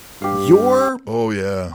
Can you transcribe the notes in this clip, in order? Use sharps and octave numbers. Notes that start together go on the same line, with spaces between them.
G2 G4 F5